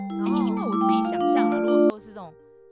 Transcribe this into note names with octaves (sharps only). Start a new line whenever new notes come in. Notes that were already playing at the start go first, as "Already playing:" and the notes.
Already playing: G3
E4
A#3
G3
A3 D6
E4
G5
A3
F4 F5
D4
A3
F4 D5
D4